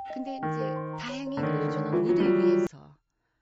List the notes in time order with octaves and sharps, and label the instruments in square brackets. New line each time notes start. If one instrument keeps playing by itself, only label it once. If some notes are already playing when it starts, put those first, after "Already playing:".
Already playing: [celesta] G5
D#5
G5
[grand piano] D#3 [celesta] G5
[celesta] C5
C6
A#5
C#5
C#5
[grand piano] D3
[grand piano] D#3 [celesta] C#5
[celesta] A4
[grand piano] D#3
[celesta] C#5
[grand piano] E3 [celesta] F4
[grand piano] F#3 [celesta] F4
[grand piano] G3
[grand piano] F#3 [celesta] F4
[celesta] F4